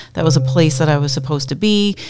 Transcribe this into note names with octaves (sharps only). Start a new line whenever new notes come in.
C3